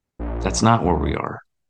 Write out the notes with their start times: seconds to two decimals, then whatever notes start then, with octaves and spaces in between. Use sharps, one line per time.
0.19 A#1
0.62 A#2
0.84 D2